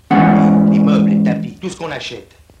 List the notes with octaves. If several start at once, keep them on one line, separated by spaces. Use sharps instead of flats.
G#2 E3 B3 C#4 F#5